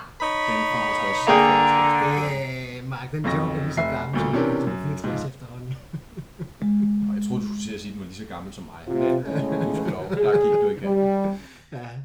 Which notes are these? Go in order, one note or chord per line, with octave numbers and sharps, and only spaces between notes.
D#4 C#5 B5
D3 A#3 G#4 G5 A#5
B1 F2 C#6 A#6
F1 E5 C7
G1 D2 A#2
C3 E3 C#4 D4 G4 A#4
F#2
G#2 F3
G#3
C3 F4
A2 C#3 G#3 A3 C#4
G#4
G3